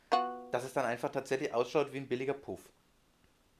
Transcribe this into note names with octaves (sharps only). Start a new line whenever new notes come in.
B3 F4 F#4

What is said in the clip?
dass es dann einfach tatsächlich ausschaut wie ein billiger Puff.